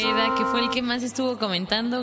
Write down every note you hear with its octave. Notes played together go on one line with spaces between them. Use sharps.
C4 A#4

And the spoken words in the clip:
Ojeda, que fue el que más estuvo comentando.